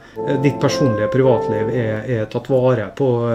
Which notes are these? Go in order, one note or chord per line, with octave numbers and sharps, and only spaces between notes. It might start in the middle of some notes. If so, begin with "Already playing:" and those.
A2 F3 C4 A4
C5
D3 G3 C4 A4